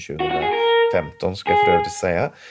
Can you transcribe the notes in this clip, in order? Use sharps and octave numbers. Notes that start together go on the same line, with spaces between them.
F#4
F#4
G#4
A#4
G#4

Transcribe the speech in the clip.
2015 ska jag för övrigt säga,